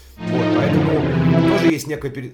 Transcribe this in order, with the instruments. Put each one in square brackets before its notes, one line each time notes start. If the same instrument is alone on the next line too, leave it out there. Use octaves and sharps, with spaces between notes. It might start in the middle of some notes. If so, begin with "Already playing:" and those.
[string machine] A2 F3 D#4
F#2 D3 F3
E2 C3 E3
F2 C3 E3 E4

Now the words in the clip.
Вот, поэтому тоже есть